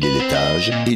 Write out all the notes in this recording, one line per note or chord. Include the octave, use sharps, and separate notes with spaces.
B4
C4
D#5
A#2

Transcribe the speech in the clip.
les laitages et